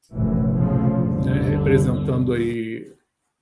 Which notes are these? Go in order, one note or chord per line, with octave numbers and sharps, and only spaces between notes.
F1 A#1 F#2 A2 E3
B1 A2 C#3 F3
G1 D#2 D3